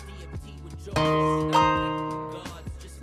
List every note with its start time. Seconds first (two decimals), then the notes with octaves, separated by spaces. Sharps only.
0.96 D#3 D#5 C6
1.53 C5 A#5 D#6